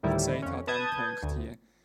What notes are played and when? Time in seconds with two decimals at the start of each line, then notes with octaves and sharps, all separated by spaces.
0.03 D2 A2 D#3 G3 E4
0.42 F2 C#4
0.67 B4 A5 D#6 G6 G#6
1.23 D2